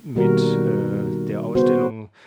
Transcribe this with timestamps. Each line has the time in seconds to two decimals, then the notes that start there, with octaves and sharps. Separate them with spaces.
0.15 B2 D#3 G3 A#3 F#4 A#4
1.55 C#3 B3 F#4 C5